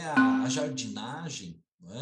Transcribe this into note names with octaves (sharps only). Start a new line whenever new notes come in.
C4 F#6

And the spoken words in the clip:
a, jardinagem,